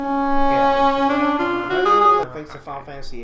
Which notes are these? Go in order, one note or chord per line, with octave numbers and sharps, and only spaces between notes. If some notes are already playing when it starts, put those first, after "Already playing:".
Already playing: C#4
D4
F4
F#4
G#4
G#4